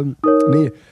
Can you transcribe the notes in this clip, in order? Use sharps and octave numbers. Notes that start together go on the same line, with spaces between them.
D#4 A#4 C#5 D#6